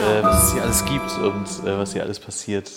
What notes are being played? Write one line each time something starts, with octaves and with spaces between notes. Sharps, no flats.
G2 F3 F#3 E4 E5 D6 D#6 F#6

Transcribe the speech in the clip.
äh, was es hier alles gibt und äh, was hier alles passiert.